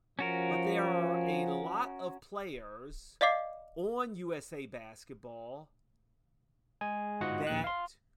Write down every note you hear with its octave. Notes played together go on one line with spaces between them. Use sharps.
F3 C#4 F#4 A#4
D5 D#5 F5 D6 C7
G#3 G#4 G#5
G1 G#2 F4 F#4 D#5 F#5
A#1 D#2 F#6
F5 C6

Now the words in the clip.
But there are a lot of players on USA basketball that